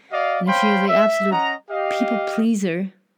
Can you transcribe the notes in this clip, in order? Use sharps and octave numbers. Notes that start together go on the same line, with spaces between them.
F#4 D5 D#5 F5
C5 C#5 F5 G5 B5 C6
E5
C#4 D#5 F#5 A#5
G4 D#5 F5